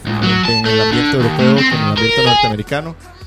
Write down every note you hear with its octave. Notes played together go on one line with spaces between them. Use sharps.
C#2
F#3
A5
A3
D3
D#2
A2
C4
D#3
A#4
G#4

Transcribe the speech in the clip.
en, en el ambiente europeo que en el ambiente norteamericano.